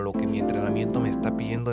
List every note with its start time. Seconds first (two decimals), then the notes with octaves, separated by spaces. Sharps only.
0.14 A3 C4 E4
0.40 D4 F4 G4
0.67 E3 G3 A3
0.95 C4
1.03 E3
1.22 A3